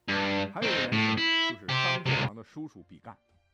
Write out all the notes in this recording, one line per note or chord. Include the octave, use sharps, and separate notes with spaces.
G2
C4 D#4
A2
E4
G4 C5
C#2 C3